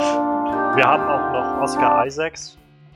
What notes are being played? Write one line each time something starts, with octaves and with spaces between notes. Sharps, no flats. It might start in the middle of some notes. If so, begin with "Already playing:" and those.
Already playing: F3 D4 F4
A#2
G#3
A#2 D#4 G4
G#3 F4 G#4
C4 D#4 G4
D3
C4
C4
G#3 D4 F4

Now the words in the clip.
Wir haben auch noch Oscar Isaacs,